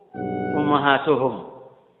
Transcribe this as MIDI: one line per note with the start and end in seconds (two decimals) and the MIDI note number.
0.14 0.78 35
0.14 0.78 43
0.14 0.78 78